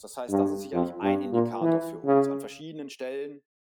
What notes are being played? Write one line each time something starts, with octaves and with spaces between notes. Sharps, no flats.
G2
F2
G2
A#2
E3
C#3